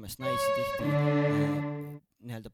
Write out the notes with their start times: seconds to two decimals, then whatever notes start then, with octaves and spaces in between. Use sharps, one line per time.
0.23 C#5
0.82 D3 D4